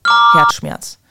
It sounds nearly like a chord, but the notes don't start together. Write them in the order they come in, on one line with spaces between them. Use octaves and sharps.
F6 D6 A#5